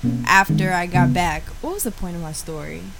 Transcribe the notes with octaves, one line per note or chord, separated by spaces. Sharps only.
B2 A#3 C#4
D#3 G#3 C#4
C#3 F#3 B3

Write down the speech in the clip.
after I got back. What was the point of my story?